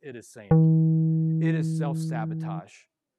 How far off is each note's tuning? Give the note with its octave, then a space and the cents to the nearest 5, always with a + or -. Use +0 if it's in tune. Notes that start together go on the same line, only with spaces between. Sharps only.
E3 -45